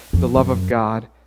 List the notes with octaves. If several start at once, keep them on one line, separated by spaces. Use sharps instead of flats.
F2
F#2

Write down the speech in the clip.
the love of God,